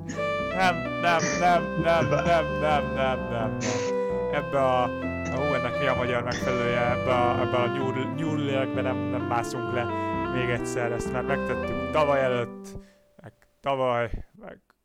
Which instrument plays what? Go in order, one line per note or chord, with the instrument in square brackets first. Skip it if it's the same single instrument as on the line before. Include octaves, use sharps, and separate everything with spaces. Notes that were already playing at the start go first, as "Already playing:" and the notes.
Already playing: [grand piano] G1 E3
[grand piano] A3 [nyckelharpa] D5
[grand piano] C2
[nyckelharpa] E5
[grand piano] B2
[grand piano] D4 [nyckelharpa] D5
[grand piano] A3
[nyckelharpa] D5
[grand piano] C2
[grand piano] G3 [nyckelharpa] C5
[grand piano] D2
D3
D2
G3
D2
G3
B1
B2
[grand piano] C4 [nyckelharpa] B4
[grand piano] G3
B1
[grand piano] E3 [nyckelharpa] C5
[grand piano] F2
C3
[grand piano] F2 [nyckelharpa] E5
[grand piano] E3
[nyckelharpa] D5
[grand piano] F2
[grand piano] E3 [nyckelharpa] D5
[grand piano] G1
G2
[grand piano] G1 [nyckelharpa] D5
[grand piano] E3
G1
[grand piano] C4 [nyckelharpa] F4
[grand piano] A2
G3
[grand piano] A2 [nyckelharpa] E4
[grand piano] C4
[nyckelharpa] D4
[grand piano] A2
[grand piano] A3 [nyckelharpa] D4
[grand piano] G2
D3
[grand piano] E4 [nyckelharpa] F4
[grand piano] A3
[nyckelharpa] F4
[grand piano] G2
[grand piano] A3 [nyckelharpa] E4
[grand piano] C2
[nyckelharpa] F4
[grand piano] B2
[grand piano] E4 [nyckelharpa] G4
[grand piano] A3
C2
[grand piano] G3 [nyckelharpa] C5
[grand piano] E2
[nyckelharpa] D5
[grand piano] C3
[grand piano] B3 [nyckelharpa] D5
[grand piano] G3